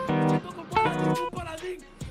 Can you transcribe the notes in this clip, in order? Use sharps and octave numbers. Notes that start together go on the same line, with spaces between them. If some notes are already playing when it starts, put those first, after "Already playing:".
Already playing: C5
D#3 G3 B3
A4
D#3 F#3 B3 B4